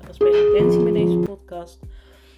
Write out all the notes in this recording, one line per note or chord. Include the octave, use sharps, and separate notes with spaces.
G#4
F3
F3